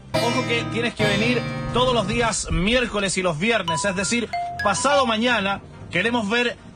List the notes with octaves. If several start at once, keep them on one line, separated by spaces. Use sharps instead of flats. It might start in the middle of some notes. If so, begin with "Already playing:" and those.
A#2 D#3 C4 D#4 E4
B2 D3 D#3 A#3 C4
B5
E7
F6
F5
G#6
B5
G5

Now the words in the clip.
Ojo que tienes que venir todos los días miércoles y los viernes, es decir, pasado mañana queremos ver